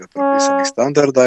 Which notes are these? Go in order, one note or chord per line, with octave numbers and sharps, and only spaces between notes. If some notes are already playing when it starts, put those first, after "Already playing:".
C#4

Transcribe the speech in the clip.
propisanih standarda.